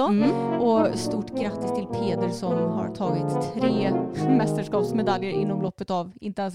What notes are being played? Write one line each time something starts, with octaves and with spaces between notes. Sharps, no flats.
C#3 F#3 A#3 D4
E4
A#2 F#3 A3 D#4
D4
A2 E3 G#3 C4
B3
A#2 G3 A#3
A#3
A2 F#3 A3 B3
D3 F3 G#3 A#3
B3
C3 D#3 F#3 A3 C4
F4
D#3 G#3 F#4
B2 F#3 A#3 G#4
F#4
D#3 G3 A#3 G4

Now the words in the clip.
Mm. Och stort grattis till Peder som har tagit tre mästerskapsmedaljer inom loppet av inte ens